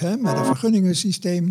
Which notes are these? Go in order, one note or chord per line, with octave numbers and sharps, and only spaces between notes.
F#3 A3 D#4
C4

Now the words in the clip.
Hè, met een vergunningensysteem